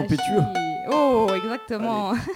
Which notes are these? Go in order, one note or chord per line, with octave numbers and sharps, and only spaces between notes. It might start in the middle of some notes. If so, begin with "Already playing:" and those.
Already playing: A5
F#5
F#5
C5
A4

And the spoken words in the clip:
tempétueux. Oh, exactement.